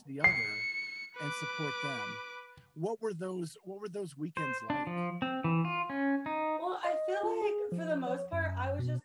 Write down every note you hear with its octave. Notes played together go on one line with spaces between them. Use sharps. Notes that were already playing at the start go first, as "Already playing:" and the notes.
C7 C#7
B4 D6
C5
D4
F3
C4
E3
F4
C#4
D#4
D#5
F4
G#4
F3
C#5
F#2
B2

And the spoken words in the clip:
the other and support them. what were those what were those weekends like well, I feel like for the most part, I was just